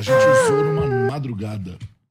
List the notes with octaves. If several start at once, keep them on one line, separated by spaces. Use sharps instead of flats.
C5
G#4
G4